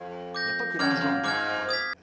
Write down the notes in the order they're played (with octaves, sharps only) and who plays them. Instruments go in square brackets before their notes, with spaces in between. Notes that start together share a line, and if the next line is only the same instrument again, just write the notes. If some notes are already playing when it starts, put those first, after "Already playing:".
Already playing: [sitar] F2
[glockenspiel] D6 G6 A#6
[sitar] F#2 [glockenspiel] D6 F6 G#6
[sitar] F2
F#2
[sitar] G#2 [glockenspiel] D6 F6 G#6
[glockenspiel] D#6 G#6 B6